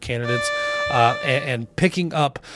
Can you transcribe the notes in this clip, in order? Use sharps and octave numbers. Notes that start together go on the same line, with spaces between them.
D5